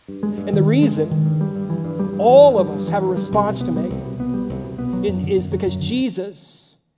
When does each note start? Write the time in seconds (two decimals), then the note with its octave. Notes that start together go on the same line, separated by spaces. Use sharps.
0.08 G2
0.23 G#3
0.38 G2
0.53 D#3
0.67 G2
0.82 G#3
0.97 G2
1.11 D#3
1.26 G2
1.41 G3
1.56 G2
1.70 E3
1.85 G2
2.00 G3
2.14 G2
2.28 E3
2.43 G2
2.58 G3
2.72 G2
2.87 E3
3.02 G2
3.17 G3
3.32 C2
3.46 B2
3.61 B3
3.76 G3
3.90 C2
4.04 B2
4.20 B3
4.34 G3
4.49 C2
4.64 B2
4.78 B3
4.93 F#3
5.08 F#2
5.23 D3
5.37 F#2
5.52 F#3
5.66 F#2
5.81 D3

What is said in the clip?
And the reason all of us have a response to make is because Jesus